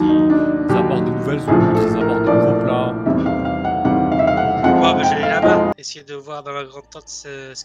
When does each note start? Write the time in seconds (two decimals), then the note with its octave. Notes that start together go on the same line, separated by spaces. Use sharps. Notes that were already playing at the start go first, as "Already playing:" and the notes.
Already playing: D#2 D#3 F#3
0.09 D#4
0.30 D4
0.69 D#2 D#3 F#3 G4
1.47 A#1 A2 F3 G#4
1.75 A4
2.01 A#4
2.27 A#1 A2 F3 D5
3.06 E2 C3 D#3 G3 E5
3.26 F5
3.45 F5
3.64 F#5
3.85 E2 C3 D#3 G3 F#5
4.12 F5
4.19 E5
4.27 F5
4.37 F#5
4.63 F2 C3 F3 G#3 F#5
4.83 F#5
5.03 G5
5.23 F5
5.42 F2 C3 F3 G#3 D#5